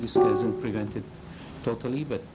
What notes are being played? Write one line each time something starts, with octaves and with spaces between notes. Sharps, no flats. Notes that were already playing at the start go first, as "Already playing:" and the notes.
F#4 G4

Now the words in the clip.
This hasn't prevented totally, but